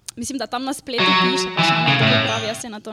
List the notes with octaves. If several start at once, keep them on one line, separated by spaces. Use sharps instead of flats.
F#3
E3
C#3
A2